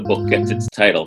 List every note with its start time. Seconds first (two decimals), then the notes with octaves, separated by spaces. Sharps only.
0.05 G#2 F4
0.18 F4
0.24 G#2
0.31 F4
0.43 A#2 F4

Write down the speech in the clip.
book gets its title